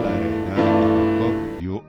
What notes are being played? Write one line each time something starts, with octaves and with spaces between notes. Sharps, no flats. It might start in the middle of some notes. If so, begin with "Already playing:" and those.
Already playing: G2 E3 A3 D4 F4
G2 E3 A3 D4 F4